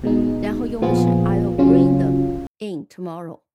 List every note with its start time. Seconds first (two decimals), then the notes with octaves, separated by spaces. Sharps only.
0.04 B2 G#3 D#4
0.82 A#2 F3 B3 F4 G#4
1.58 C#3 F#3 C#4 F4